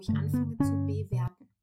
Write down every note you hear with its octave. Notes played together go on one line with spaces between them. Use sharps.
G2 D3 A3
B3
G2 D3 C#4
B2